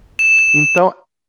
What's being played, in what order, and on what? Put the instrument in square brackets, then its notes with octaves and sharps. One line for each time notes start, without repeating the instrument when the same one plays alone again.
[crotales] E7